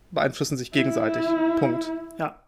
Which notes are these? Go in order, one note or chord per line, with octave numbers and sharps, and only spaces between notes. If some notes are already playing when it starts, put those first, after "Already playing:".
E4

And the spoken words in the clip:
beeinflussen sich gegenseitig. Punkt. Ja.